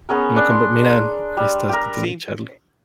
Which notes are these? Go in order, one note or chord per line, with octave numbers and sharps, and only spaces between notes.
B3 C#4 G#4 A#4
D4
C6
G3
G4 A#4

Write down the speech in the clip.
me mira estas que tiene Charlie.